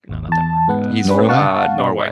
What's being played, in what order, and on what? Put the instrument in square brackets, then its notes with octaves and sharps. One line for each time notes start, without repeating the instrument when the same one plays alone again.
[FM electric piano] G#1 D#2
E2 A5
G#2 B3 F#5
C#4 B4
F5 F#5 A5 C#6